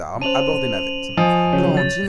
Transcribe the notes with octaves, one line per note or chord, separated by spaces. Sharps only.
C#4 C5 A5 D#7 F7 F#7
F3 D#5 G#5 D#6
C#3 F#3 C#5
A6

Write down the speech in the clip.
armes à bord des navettes. Corentine